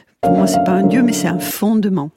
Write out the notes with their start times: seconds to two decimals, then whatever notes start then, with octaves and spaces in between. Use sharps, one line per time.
0.23 D3 F#3 A#3 C#4 F5
0.38 E5
0.54 F5
0.68 F5
0.83 D3 F#3 A#3 C#4